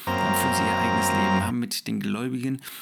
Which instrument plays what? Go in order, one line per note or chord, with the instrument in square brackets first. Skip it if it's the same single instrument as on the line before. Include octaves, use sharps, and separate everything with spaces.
[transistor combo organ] F#2 A#3 C4 A#5